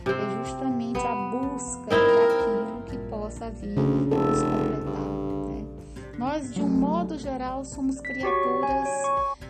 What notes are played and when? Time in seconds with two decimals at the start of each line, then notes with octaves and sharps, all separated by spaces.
0.06 C3 C4
0.95 B3
1.90 C4 D#4 E4 A#4
3.77 D2 C#3
4.11 F1 A4
4.86 G2
6.56 F#3 A3
8.05 B6
8.23 F#4 G4 C#5 C#6
8.63 G#5
8.82 C#5 G#5
9.04 C#6